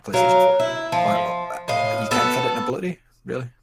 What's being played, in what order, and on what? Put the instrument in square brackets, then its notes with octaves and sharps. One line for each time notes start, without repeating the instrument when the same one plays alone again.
[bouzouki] F#3 A#4 F5
E4
F3
A2 D#5 F5
B3 F#4 A4